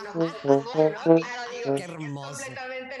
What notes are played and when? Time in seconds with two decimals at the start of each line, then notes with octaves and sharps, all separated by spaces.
0.16 E3
0.46 C#3
0.76 D#3
1.06 E3
1.66 C#3